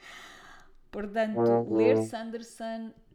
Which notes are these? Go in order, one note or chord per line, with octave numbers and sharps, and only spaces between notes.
A#2
A2